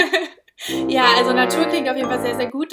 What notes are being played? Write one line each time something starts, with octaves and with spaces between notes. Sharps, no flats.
C2 A#2 E4
A#2 F#3 F#4 A#4 G#5 C6
D#4 D5
A1 G2 D4 D6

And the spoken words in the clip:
ja, also Natur klingt auf jeden Fall sehr, sehr gut.